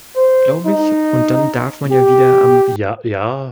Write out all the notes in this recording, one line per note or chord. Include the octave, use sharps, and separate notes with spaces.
C5
D#4
G4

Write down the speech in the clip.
Glaube ich. Und dann darf man ja wieder am, Ja, ja.